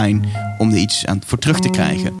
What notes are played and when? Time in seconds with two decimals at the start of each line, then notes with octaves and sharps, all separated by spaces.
0.12 G#2
0.35 F5
1.50 F#3